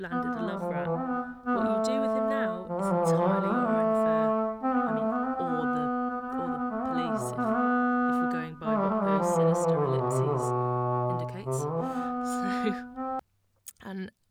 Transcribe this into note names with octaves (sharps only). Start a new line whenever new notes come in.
B3
B3
A3
G3
F3
F3
E3
C4
B3
B3
A3
F3
G3
F3
E3
F3
G3
G3
B3
A3
C4
B3
A3
A3
B3
C4
C4
B3
B3
B3
B3
C4
B3
B3
A3
C4
B3
A3
B2
B3
A3
B3
A3
G3
A3
G3
F3
E3
F3
E3
D3
C3
B2
C3
D3
B2
C3
D3
E3
C4
B3
C4